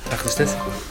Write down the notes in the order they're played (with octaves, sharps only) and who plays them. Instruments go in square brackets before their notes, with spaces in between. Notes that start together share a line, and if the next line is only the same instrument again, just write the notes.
[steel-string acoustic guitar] C4 [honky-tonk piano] C5
[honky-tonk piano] D5
[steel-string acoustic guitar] G3 [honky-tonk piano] F5
[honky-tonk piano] D5
C6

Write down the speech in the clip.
À resistência?